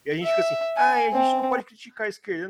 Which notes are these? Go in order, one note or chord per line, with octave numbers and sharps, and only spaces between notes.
E5
G#5
C4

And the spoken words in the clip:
E a gente fica assim, ah, a gente não pode criticar a esquerda.